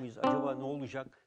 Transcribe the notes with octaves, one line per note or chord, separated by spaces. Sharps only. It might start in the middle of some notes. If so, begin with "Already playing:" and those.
C4 D4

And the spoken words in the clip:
mıyız? Acaba ne olacak?